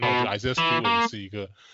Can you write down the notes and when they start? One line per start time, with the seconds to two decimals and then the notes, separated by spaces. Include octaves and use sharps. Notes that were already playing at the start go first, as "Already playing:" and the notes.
0.02 B2
0.58 E3
0.85 A#3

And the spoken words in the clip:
那我觉得 Isaiah Stewart 是一个，